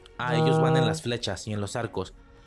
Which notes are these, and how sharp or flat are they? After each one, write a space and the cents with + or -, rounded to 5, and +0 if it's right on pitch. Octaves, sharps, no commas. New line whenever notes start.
D#3 +35